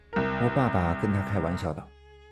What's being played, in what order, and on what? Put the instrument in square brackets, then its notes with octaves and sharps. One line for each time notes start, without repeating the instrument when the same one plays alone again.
[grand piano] C2 A#4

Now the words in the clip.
我爸爸跟他开玩笑道